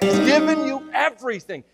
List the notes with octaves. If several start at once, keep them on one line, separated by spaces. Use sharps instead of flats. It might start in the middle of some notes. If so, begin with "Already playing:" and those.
G3
D#4
D#4